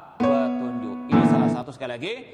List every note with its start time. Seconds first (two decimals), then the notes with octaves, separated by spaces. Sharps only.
0.20 B3 C#5
1.11 A#2 D3 E3 A3 B3